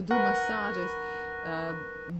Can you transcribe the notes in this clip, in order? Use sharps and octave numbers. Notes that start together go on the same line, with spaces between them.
A#4 B4 F#5 C#6 F#6 A#6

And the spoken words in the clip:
do massages uh,